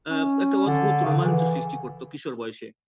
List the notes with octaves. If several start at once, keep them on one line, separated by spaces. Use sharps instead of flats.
C#4
D3
C#3
D3
E3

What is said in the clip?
একটা অদ্ভুত রোমাঞ্চ সৃষ্টি করতো কিশোর বয়সে,